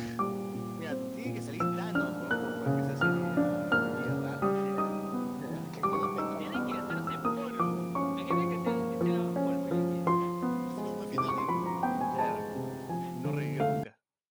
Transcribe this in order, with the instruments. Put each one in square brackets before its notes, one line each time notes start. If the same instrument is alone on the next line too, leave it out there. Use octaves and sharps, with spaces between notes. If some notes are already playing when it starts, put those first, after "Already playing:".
Already playing: [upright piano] A#2
G3 D6
A#2
C4
A#2
F3 E6
D4 F6
A#3 F#6
C#3
F3 F6
D4
A#3 F6
C#3
G3 D#6
D#4 D#6
B3
E3
G3 D6
C#6
D6
D#4 E6
B3 F6
E6
E3 F6
E6
A#3 D#6
F3 D6
C#4 C#6
F3 C#6
A#3
F3
C#4
F3
F3 C6
B3
G#3
C3
D6
C#6
C6
F3 B5
A#5
B3 G5
G#5
G#3 A5
C3
F3 G#5
D3
A3 F5